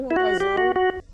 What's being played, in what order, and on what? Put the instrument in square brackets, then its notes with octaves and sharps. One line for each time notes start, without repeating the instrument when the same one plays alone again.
[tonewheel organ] E4
F#4
G4
F#4
F#4